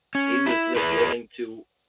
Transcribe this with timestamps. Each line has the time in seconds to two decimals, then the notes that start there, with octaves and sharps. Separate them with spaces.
0.15 C#4
0.46 E4
0.76 E4 G#4 B4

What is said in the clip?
He was just willing to